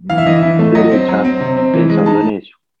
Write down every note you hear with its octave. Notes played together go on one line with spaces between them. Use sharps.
E3 F5
E5
E3 D#5
E5
E3
A3
F#3 D#5
C4
F#3
C4
C3
C4
E3
G#3
D#4 A5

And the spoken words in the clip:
derecha pensando en eso.